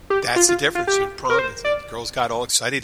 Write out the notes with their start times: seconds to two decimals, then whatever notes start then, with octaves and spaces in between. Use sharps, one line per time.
0.10 G4
0.36 F4
0.49 F4
0.75 F4
0.87 G4
1.30 A#4
1.39 C5
1.65 D5